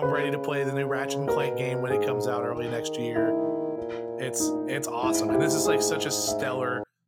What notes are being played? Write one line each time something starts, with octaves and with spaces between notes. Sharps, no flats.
C#3 B4
B2 A#4
G#2 G#4
D#3
E4
A#2
D#4
G#2 E4
E4
G4
G#4
G#2 E5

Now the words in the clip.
I'm ready to play the new Ratchet and Clank game when it comes out early next year. It's it's awesome, and this is like such a stellar